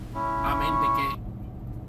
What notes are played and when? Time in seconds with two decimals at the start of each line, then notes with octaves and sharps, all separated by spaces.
0.15 C#4 E4
0.53 C#6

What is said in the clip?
amén, de que